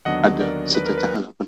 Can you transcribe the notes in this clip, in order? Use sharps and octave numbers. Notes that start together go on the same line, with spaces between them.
D#2 D3 F#3 B3 D4 D#5 F#5
A#4 D5
B4
A#4
B4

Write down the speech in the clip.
ada sececah harapan